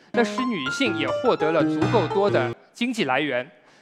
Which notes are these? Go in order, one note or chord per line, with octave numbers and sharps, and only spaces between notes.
G#3
C6
F6
A2
D5
E6
G#4
D#3
B1
A4
A#2